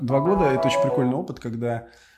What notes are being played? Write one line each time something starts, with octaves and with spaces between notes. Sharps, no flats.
E4
E3
G#5
C#4
E3 E5
E4 C#5
B2 B4